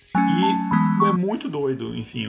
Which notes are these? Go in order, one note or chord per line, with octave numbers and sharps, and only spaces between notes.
F#3 A3 C#4 G#5
A5
E3 G#3 B3 B5
C#6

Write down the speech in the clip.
E é muito doido, enfim.